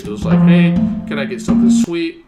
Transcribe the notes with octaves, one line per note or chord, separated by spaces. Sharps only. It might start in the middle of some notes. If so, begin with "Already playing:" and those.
G3
E3
F3
A3
A#3